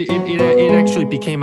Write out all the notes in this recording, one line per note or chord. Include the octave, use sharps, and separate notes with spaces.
F#3
B2
G#3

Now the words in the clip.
it it, it actually became